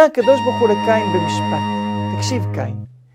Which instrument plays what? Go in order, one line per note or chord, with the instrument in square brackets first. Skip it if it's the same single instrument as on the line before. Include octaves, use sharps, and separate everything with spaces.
[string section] G#2 [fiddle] A#5